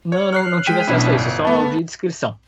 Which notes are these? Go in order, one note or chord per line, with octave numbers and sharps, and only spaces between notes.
C#5
F6 F#6 C7
G#3 G5 B6 D#7
B1 B2 C#4 D4 E4 B6
G1
A3 B3 A5